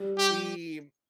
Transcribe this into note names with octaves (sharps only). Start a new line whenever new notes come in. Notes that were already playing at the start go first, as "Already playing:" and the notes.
Already playing: G3
G4